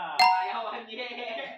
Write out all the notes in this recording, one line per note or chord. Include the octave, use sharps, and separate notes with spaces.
F#5 A#5 B5